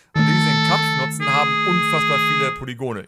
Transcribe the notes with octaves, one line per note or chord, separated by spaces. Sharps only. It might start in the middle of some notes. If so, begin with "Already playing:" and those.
D#3 A3 A4
G#4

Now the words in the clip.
Und die, die sie im Kampf nutzen, haben unfassbar viele Polygone.